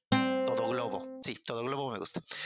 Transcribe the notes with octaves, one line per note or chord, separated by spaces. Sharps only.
C4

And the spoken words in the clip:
todo globo. Sí, todo globo me gusta.